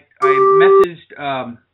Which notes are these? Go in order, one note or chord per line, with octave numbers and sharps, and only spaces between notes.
G4